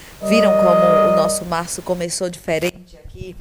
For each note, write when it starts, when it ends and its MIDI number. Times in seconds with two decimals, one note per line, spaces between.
0.22 1.43 55
0.22 1.43 70
0.22 1.43 74
0.22 1.43 75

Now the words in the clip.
Viram como o nosso março começou diferente